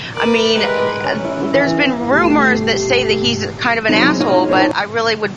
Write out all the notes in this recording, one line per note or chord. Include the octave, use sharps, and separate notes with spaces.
A#4 B4 D5
G#3 E4 G4 A#4 B4
C#4
E4
E3
G1 B2 A3 G4 A4 C7
F#3 G#3 A3 B3 C4 D#4
D#4 F4 G#4 C#5 D#5 F5
D4 D#4 F4 A#4 C5 C#5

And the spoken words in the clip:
I mean there's been rumors that say that he's kind of an asshole but i really would